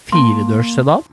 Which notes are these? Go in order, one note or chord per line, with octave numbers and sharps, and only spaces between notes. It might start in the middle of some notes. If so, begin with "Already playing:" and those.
A#3 A5 C6